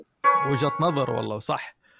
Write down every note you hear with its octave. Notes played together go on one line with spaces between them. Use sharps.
C#4 A#4 B4 C#5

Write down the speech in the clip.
وجهة نظر والله صح.